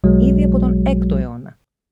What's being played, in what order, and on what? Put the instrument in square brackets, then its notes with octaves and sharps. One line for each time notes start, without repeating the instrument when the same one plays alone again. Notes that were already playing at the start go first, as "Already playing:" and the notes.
[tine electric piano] B1 F#3 G#3